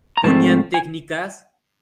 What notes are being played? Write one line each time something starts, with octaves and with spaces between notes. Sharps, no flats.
A#5
G#2 F3 A3 C4 A5
G#5